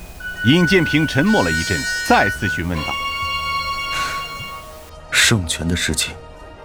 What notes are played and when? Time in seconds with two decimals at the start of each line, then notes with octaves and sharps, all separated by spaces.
0.20 F#6
1.26 A#4
2.74 C#6 F6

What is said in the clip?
尹建平沉默了一阵，再次询问道：“圣泉的事情，